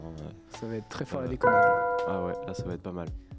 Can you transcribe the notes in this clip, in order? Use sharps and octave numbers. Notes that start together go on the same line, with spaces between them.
B4 F5